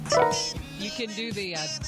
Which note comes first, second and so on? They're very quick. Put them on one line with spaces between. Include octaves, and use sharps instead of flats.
D5 E5 B4 F#5 A#4